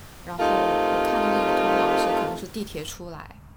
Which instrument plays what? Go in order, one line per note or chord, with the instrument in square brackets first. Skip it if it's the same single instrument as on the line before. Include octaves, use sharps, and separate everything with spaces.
[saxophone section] C3 A3 C4 D#4 F4 A#4